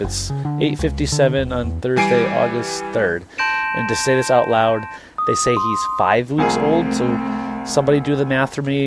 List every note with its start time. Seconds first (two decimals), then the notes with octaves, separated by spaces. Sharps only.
0.04 F#1
0.30 C#3
0.45 D3
0.79 C#2
1.12 D3
1.38 D#1
1.64 E2
1.96 E3 G3 G#5 C7 D7
3.38 A5 C6 G6 A#6 D7 E7
5.18 D#6
5.57 C6
6.38 C2 F3 A3 A#3 C4 G#4 G#5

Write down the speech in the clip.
It's 8:57 on Thursday, August 3rd. And to say this out loud, they say he's five weeks old. So somebody do the math for me.